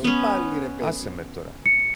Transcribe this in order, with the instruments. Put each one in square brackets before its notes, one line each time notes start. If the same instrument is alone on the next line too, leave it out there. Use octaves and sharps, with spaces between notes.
[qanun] B3 C#4
[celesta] C#7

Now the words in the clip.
Όχι πάλι ρε παιδί. Άσε με τώρα.